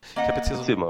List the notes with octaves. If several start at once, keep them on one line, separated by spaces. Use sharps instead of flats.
A#3 D#5 F#5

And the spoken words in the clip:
Ich habe jetzt hier Erzähl so.